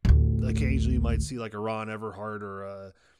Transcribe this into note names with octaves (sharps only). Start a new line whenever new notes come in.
A1 D2